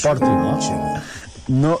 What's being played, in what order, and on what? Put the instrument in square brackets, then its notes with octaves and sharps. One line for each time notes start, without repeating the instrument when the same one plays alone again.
[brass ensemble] D3 D#3 A3 [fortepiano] C4 [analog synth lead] G#5